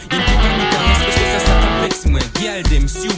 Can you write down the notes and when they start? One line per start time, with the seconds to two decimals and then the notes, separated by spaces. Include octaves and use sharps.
0.12 C4
0.18 G#2 B3
0.40 D#3 A3
0.50 G3
0.59 D#3 G#3
0.79 D#3 A#3
1.00 E3 B3
1.21 E3
1.41 A2
1.61 E3